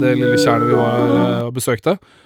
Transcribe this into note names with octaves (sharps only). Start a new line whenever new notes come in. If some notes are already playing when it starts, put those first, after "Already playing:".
Already playing: D3
B4
D3
A4
A3 F#4
D4
C#4
F#3 D4